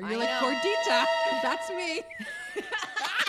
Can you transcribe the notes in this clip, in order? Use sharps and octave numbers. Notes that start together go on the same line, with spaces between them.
E5 A#5